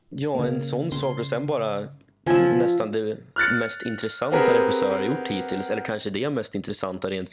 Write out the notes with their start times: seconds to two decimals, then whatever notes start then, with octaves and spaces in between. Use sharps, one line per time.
0.35 C#3 A#3
0.92 C#3 C6
2.26 C#3 F3 E5 G#5
3.36 F6 F#6 A6 C#7
4.32 B3 C4 G4 G#4 A#4 B4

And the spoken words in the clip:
Ja, en sån sak och sen bara nästan det mest intressanta en regissör har gjort hittills, eller kanske det mest intressanta rent